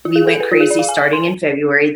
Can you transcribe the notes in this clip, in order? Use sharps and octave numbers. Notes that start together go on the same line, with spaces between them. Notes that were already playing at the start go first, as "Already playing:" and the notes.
F4
G#4
A4
B4
F4
G#4
D5
F5
G#5
C6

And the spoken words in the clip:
We went crazy starting in February.